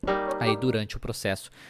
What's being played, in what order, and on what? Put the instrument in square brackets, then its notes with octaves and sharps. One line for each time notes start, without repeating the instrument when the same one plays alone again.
[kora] G3 A#3 D#4 [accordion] D4
[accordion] C#4
G4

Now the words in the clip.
aí durante o processo